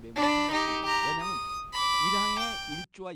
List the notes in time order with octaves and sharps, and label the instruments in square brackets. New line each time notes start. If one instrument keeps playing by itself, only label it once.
[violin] D4 B5
D#4 G4
G4 A#5
D#6
B5 D6
G5